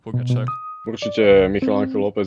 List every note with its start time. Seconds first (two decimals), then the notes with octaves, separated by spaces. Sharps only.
0.14 B2
0.30 B2
0.48 D#6
1.02 D5
1.31 C#2
1.62 C4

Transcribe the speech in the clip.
Pogačar. Určite Michal Angel López